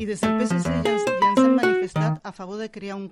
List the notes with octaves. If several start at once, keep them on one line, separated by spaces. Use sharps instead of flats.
A3
F3
E2
G#4
C5
B5
C4
F#4
D#3